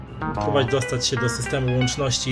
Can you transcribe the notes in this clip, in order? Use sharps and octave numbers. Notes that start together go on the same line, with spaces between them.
D#3
G#2
G4
B4
A#3
G4
G#5
F#5